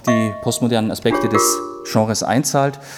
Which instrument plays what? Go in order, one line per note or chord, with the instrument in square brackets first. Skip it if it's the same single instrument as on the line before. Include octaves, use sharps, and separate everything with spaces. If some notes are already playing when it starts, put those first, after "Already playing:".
[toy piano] D#5 E5 C#6
D4 F4 G4 G#4 C#5
F4 G4 A#4 D6